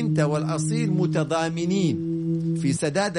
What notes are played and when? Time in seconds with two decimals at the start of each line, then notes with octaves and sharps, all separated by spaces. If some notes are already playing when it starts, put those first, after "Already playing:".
Already playing: D#3
0.33 D#3
1.30 E3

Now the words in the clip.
أنت والأصيل متضامنين في سداد